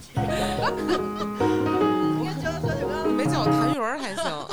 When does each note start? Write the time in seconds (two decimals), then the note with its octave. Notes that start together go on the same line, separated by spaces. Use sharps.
0.17 C#2 F#5
0.28 D#5
0.38 G#3 C#5 F#5
0.49 F#5
0.58 C#2 A#4 D#5
0.68 F#4 A#4
0.78 G#3 D#4
0.89 F#4
0.98 G#3
1.20 G#3
1.40 G#2 F#4 A#4
1.60 G#2
1.66 D#4
1.73 F#4
1.81 F#3 D#4 G#4
2.02 D#3
2.22 D#3
2.43 D#2
2.63 C#2 A#4
2.72 C#5
2.82 G#3 F#4 A#4
3.04 G#3 D#4 G#4
3.25 C#3
3.46 C#3 D#4 G#4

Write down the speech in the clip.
起，你看小小酒缸你没叫我谭云儿还行。